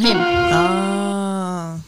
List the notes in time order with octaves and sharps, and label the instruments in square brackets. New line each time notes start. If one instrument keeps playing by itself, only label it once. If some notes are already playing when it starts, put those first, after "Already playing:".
[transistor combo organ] A#3
F4
F#4
F4